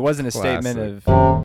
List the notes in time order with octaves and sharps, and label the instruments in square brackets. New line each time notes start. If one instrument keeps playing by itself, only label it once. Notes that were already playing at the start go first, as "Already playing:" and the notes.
[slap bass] D#1 [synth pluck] F#2 C#4 [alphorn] C3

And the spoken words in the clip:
wasn't a statement of,